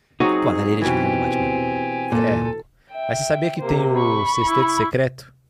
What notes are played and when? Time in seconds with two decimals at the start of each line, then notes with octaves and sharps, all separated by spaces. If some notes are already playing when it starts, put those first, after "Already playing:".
0.20 F#3 C4 D#4 F#4 G#4
0.81 B2 E3 C4 G4 G#5
2.12 A#2 A4
2.91 E5 G5
3.58 C3 A#3 C5
3.97 B5 C#6
4.46 E4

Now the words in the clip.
Pô, a galera de vilão do Batman é boa, né? Vai é. Mas você sabia que tem o sexteto secreto